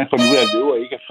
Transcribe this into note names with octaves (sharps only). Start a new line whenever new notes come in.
D#5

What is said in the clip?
jeg fundet ud af, at løver ikke er